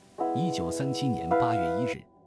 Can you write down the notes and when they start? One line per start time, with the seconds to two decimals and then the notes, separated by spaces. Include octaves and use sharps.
0.18 G#3 B3 E4
1.31 E4 B4 F5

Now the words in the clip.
一九三七年八月一日，